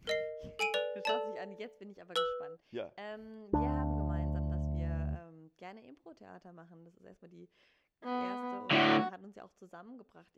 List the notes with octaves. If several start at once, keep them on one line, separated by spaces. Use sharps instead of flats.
A#4 D#5 C7
A4 G#5 D7 D#7
B4 D5 F7
A4 D5 A5
B4 E6 F#7
D2 D4
B3
A2 D3 F#4